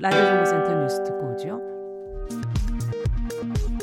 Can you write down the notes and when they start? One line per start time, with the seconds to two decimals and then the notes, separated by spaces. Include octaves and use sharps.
0.11 G3 B3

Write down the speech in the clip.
라디오 정보센터 뉴스 듣고 오죠.